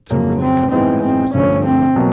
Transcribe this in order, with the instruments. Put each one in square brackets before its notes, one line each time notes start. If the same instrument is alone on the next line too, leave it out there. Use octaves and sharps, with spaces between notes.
[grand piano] F2 C#3 F#3 [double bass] A#3
[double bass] C4
[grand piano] A2 E3 G#3 B3 D#4 [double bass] C4
[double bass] C4
[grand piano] G2 D3 F3 A3 [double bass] C#4
[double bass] C4
[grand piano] B2 F#3 A#3